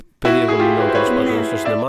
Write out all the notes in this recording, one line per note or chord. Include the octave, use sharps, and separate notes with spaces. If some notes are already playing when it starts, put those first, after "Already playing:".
E4 F#4
G#4
F4 G4
B4
C5
B4 C#5
D5 E5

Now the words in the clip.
περίεργων μηνών τέλος Ναι. πάντων στο σινεμά.